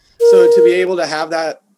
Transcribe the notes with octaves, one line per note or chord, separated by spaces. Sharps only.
A#4